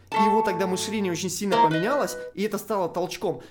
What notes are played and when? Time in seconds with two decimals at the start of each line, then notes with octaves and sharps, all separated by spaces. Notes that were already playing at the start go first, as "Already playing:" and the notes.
0.12 A3 A4 A5
1.52 G#3 A#3 E4 A#4 C5 F5
1.71 B4 D#5